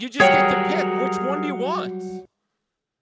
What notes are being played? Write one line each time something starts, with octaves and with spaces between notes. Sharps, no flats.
F#3 G3 F#4 G#4 A#4 C#5 G5